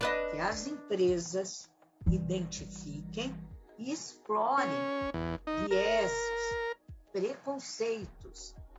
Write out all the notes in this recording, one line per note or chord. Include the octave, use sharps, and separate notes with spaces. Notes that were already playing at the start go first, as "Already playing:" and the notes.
D4 B4 D#5
E3 G3
C#4
E2
D#4
A#4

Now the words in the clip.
que as empresas identifiquem e explorem vieses, preconceitos